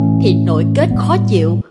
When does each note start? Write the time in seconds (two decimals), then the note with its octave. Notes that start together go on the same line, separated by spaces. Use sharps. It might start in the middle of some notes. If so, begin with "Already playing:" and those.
Already playing: A2 E3 A3 C#4
0.91 A2 G3 B3